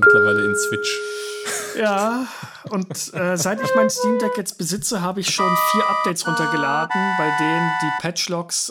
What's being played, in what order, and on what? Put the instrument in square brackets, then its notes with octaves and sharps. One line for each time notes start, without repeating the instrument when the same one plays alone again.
[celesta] G#4 F6
[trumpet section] C5
B4
[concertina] D#5 B5 D6
A#3 F#6
F#5 A5 B5